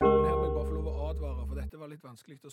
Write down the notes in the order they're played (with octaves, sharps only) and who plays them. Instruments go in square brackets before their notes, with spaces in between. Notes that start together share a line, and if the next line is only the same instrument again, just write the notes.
[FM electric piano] C#2 G#3 [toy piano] C#4 G4 A#4